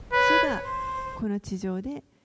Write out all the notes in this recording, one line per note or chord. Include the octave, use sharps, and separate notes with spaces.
B4 C#5
C5